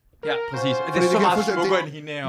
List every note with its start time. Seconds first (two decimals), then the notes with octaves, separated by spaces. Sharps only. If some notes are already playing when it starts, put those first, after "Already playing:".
0.23 A#4
0.54 C#4 F4 F#4 C5
1.31 F5
1.69 B5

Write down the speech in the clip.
Ja, præcis. Og det er så jeg meget fuldstændig- smukkere det- end hende.